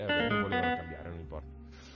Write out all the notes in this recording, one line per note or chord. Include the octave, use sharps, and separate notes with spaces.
D4
A#3
G#3
B3
B3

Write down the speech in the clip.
eh, vabbè, non volevano cambiare, non importa.